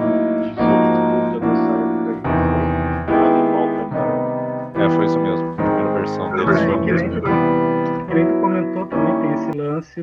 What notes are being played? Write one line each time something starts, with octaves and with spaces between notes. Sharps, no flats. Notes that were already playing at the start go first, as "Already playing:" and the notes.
Already playing: A2 F#3 A#3 D#4
G#2 F3 A#3 D#4 F#4
A2 F3 A#3 D4 F#4
E2 C3 D#3
D#3 G#3 B3 E4 G4
C3 D#3 G3 B3 D#4
E3 G3 B3
G#2 D#3 G#3 C4
F2 C3 E3 A3 C#4
C3 E3 G3 B3
F#3 B3 E4
D#3 G3 A#3 C#4 E4